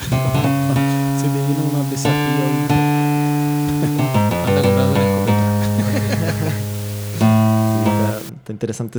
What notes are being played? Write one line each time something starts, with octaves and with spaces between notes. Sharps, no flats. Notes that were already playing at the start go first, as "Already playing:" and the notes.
C3
D3
C#3
C#3
D3
D3
C3
G#2
F2
G2
G2
G2
G#2
A2
G#2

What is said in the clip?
como se te vienen unos desafíos importantes, weón. Anda comprando una escopeta. Sí, está, está interesante.